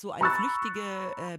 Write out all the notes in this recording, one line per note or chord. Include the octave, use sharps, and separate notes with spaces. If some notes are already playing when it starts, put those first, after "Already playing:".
A#5 B5 C#6 E6 F#6 A6